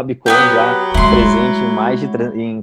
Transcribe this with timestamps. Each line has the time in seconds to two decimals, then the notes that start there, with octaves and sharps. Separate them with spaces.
0.26 F#3 B3 C4 G4
0.94 G#3 A3 E4 C6